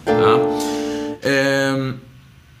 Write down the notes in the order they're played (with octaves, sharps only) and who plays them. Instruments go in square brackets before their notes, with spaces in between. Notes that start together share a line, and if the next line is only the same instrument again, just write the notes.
[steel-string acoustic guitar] A#2 A3 D4 A4 F5 G5